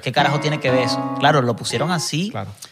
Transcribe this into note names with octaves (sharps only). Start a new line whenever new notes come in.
D3 D#4 C#5 F5
C3 C#4 B4 D#5 G#5
F4 G#4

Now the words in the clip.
¿Qué carajo tiene que ver eso? Claro, lo pusieron así, Claro.